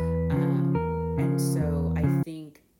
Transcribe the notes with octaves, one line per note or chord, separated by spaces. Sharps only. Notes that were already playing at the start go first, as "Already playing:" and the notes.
Already playing: E2 B4
C#3 F3
E2 A#4
C#3 F3
E2
C#3 F3